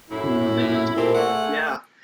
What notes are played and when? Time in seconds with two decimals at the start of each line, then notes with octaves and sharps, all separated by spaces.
0.10 F#2 A2 E4
0.96 A#2 A3 C4 G4
1.13 A3 G#4 F#5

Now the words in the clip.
Mhm. yeah,